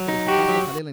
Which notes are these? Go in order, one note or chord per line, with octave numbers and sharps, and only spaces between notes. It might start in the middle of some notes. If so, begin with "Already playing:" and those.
Already playing: F#3
D#4
F#4 G4
F#3